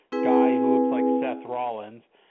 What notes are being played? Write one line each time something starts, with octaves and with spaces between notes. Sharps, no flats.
C4 E4 G#4 B4 G#5